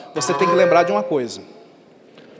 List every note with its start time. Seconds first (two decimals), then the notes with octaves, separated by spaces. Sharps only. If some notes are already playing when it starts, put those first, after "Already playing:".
0.16 B2
0.27 C#3
0.39 E2
0.50 C3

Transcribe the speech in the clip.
Você tem que lembrar de uma coisa.